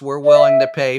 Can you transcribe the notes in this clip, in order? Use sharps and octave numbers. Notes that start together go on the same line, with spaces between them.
D5
E5